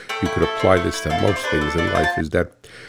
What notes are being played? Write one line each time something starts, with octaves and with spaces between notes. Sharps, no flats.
A3 G5
E4
A4 E5
C4
A3
E4
A4 F5
E5
C4 D5
C5
D4 B4
A4
D4 A4
B4
F4 C5
A5